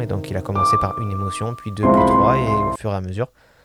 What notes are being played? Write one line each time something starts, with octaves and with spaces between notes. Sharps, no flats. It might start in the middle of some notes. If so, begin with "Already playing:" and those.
Already playing: C3 D#3
D6
C2 C3 F3 G#3 C6
B5
C6
C6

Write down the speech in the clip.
Et donc, il a commencé par une émotion, puis deux, puis trois. Et au fur et à mesure,